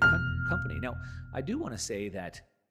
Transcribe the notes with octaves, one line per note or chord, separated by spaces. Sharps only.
F1 E2 B2 F6